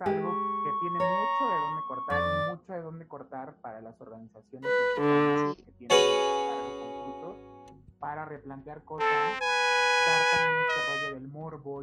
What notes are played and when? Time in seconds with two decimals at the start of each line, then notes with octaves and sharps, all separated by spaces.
0.06 G#3 G4
0.21 C#6
1.00 C#5 A#5
2.10 F2 D5
4.65 B4
5.01 D3
5.90 C#4 F#4 G#4 B4
8.99 C4 A4
9.41 B4 G#5
10.69 D#5